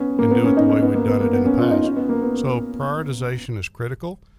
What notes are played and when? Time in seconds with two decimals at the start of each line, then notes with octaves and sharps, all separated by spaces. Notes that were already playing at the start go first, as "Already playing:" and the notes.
Already playing: B3 C#4
0.19 A#3
0.31 B3
0.44 C#4
0.57 D#4
0.69 C#4
0.82 B3
0.94 A#3
1.08 B3
1.20 A#3
1.33 B3
1.45 C#4
1.59 F4
1.71 D#4
1.84 C#4
1.96 B3
2.09 A#3
2.22 B3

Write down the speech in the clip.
and do it the way we'd done it in the past. So prioritization is critical